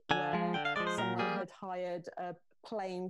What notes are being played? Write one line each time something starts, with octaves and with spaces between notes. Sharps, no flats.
D3 G#5
F3 G#3
D3 G5
F5
F3 G#3 D5
C5
A#2 A#4
G3 A#3 G#4